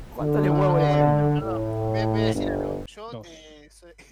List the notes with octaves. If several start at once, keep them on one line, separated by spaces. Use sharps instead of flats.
D3
A2
G1